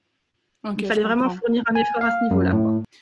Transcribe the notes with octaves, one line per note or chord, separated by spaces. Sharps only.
G#5
F5
F#2
A2